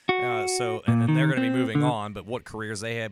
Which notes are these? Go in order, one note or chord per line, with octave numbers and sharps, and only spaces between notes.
F#4
A#2
D#3
C4
D3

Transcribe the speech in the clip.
Uh, so and then they're going to be moving on, but what careers they had.